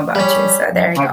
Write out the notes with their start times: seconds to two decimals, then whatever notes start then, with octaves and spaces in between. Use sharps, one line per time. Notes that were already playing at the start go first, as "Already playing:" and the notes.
0.15 G3 C#4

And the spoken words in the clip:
about you. So there you uh, go.